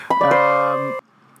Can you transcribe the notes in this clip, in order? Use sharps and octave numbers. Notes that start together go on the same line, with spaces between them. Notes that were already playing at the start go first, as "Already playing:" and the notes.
B5
D5
C5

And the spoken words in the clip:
Um,